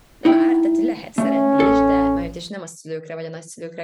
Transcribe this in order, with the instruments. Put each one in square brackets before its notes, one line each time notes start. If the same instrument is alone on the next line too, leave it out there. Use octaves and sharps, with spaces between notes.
[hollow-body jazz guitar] D#4 E4 G5
[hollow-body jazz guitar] A3 [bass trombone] C#4
[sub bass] A1 [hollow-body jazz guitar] A4